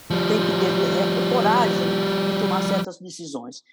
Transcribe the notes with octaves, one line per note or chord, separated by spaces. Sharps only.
F3 G3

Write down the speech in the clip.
tem que ter coragem de tomar certas decisões.